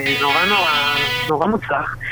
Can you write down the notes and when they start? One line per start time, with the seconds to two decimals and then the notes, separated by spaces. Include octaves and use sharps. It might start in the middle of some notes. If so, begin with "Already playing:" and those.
0.07 B3
0.29 C#4
0.51 B3
0.74 B3
0.96 B3